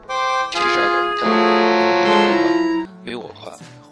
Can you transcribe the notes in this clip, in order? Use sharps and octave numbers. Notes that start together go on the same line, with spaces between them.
C5 G5 D6
F4 G#4 G#5
F3 F#3 A3
G#3 A4 C6 E6
E4 A#5